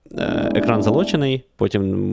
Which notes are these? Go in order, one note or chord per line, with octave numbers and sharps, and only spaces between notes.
G2 G#3 A3 B3 D4 E4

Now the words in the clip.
е, екран залочений, потім,